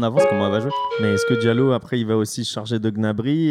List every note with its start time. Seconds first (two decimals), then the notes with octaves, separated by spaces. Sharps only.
0.17 G#4 C#5
0.70 B5
0.90 A#4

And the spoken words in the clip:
avance comment elle va jouer. Mais est-ce que Diallo, après, il va aussi se charger de Gnabry?